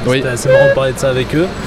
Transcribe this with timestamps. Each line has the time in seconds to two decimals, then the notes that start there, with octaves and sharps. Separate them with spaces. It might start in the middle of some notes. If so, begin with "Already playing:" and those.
0.47 C5
0.55 C#5